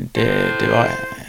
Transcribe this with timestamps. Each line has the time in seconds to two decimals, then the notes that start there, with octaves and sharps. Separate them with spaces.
0.17 E4 A4 C5